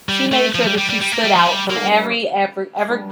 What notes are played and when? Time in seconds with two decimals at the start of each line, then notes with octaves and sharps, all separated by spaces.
0.09 G3
0.32 A3
0.55 F3
0.67 G3
0.78 G3
0.89 G3
1.01 G3
1.12 A#3
1.24 G3
1.35 F3
1.47 G3
1.70 A#3